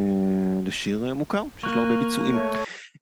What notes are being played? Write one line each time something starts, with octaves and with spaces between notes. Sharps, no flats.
A#3 C#6 F#6
A3 C#5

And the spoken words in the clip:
זה שיר אה, מוכר, שיש לו הרבה ביצועים.